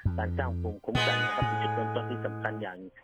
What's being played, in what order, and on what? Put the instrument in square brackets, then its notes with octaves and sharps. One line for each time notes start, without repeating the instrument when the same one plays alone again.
[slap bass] F2
[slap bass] A#2 [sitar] G#3 B3
[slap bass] A2